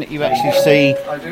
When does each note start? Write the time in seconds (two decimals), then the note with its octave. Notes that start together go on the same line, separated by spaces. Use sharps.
0.23 E5
0.31 G5
0.38 G#5
0.46 D5
0.53 C#5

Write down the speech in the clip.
that you actually see